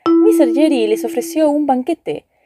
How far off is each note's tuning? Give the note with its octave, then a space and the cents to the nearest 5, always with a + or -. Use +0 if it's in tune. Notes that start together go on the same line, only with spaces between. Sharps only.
E4 +15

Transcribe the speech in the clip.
Mr. Jerry les ofreció un banquete,